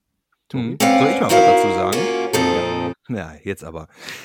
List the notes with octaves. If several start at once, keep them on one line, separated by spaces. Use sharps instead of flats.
C4 C#4 B4 D5 F5 F#5
D#4 E4 F#4 A#4 D#5 F5
A#3 C#4 F4 F#4
F2 A#2 C4 D#4 A4